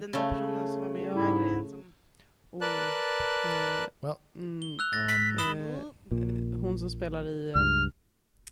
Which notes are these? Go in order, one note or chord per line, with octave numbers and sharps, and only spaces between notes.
C#3 A3
G#2 E4
A#4 B4 D5 A5 F#6
G7
E6 F#6 F7
A6 A#6
B6
B5 D#6 E7 G7
A#1 A#2
C#2 G2 F6